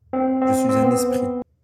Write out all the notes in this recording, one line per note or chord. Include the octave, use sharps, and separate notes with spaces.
C4
C4
C4
B3